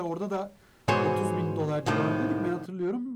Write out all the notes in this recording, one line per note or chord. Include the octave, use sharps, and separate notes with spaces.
G#2 B2 E3 G#4 C5 C#5
C2 A2 D#3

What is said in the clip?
Orada da 30 bin dolar civarında dedik. Ben hatırlıyorum.